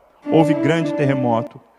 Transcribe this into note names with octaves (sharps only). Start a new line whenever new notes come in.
D4
E4
D4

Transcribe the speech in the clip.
houve grande terremoto